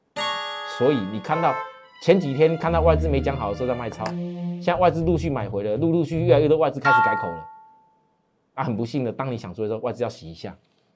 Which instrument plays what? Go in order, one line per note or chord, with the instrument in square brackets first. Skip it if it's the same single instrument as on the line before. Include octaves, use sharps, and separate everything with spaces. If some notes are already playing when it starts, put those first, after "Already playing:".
[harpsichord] D4 A#5 C#6 [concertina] G#4
[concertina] A4 C5
[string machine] B5
F5
D#2
F5
D5
F3
[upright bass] F2 G#2
E1
A2
A2 F4
E2 B2
D#4
[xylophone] A5 C#6 F6 A#6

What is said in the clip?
所以你看到前几天看到外资没讲好的时候在卖超，现在外资陆续买回了，陆陆续续越来越多外资开始改口了。啊，很不幸的，当你想做的时候，外资要洗一下。